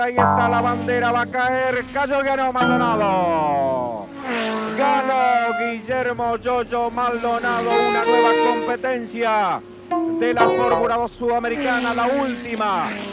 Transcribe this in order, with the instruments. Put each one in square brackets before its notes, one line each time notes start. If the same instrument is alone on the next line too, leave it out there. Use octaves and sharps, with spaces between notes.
[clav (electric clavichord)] G2 D3
[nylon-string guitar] F#2 [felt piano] E3 [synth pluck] B3 [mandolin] G5 F6
[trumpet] C4
F5
[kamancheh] G#4
D#4 A#4
[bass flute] E4 [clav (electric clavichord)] F4
[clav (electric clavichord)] D#2 A#3 [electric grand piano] F#4 [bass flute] C5
[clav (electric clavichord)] E3